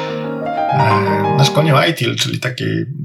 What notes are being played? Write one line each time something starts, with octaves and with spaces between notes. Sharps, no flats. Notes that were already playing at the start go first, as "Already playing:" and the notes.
Already playing: D#3 C4 A#5
A#3
C#4
D#4
F5
D#4 G5
G3 G#5
A#5
G3 C6
D#3 A#5
A#3 G#5
G3 G#5
D#3